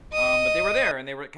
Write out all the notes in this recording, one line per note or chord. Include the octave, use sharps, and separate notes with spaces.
D#5 D#6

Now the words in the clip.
um, but they were there, and they were.